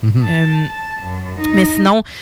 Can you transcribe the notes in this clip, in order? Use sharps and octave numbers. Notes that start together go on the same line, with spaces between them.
A5
A5
F#2
D#4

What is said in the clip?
Mhm. Euh, mais sinon,